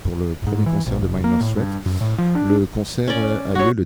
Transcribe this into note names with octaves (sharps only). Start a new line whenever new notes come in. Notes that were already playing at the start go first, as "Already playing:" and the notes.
G#2
E3
A#1
F1
A#3
A2
G2
F#2
A2
F3
D4
C#4 D5
F#4 C#5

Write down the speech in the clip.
pour le premier concert de Minor Threat. Le concert euh, a lieu le